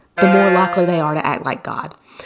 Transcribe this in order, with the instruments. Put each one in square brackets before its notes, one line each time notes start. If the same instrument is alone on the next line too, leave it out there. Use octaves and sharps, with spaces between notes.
[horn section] F3